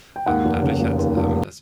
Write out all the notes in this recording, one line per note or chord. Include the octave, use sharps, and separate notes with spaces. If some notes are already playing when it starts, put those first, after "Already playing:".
G5
D#2 F#5
F1
C#3
F1
D#2
F1